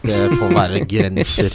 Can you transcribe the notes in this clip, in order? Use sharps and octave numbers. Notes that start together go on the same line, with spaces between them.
F4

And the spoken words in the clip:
Det får være grenser.